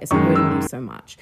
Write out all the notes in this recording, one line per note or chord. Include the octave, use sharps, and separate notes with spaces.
F#2 D#3 G#3 C#6
E6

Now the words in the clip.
is hurting you so much.